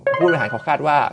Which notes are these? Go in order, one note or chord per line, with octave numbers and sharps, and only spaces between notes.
C#5
C6
D#5
F#6